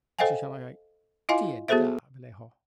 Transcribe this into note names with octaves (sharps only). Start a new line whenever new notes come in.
A4 C5 D#5 F5 G5 G#5
E4 F4 D#5 F5 G#5 C6
B3 F#4 G#4 A4 C5 E5